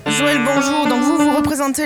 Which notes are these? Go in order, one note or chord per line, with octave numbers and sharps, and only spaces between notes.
D3
C#4
D4
D4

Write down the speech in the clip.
Joël, bonjour. Donc vous, vous représentez